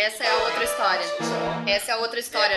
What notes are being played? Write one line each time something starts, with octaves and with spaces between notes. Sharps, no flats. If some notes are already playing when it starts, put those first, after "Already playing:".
B4 D#5 E5 G#5 E6
D5
E3 A#3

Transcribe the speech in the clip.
Essa é a outra história. Só. Essa é a outra história.